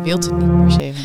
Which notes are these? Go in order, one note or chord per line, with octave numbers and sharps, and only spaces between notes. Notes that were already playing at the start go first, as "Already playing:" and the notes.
Already playing: F3
D#2 C#3